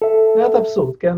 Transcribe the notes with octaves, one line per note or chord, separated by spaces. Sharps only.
A4 E5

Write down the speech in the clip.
בעיית האבסורד, כן.